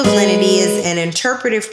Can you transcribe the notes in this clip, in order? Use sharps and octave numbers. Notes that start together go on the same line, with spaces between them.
G#3 B4